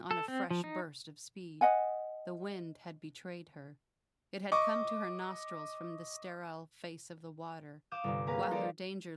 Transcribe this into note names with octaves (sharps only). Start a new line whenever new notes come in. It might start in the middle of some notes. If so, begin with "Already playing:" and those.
A4
C4
F3
D#4
D#5 F#5 G#5
D#5 C#6 D6
F5 D6 D#6 F6 G6 E7
G1 C3
A#3 C#4 G#4 B4 F5 A#5
D#4 F4 A4 C5 D5 F5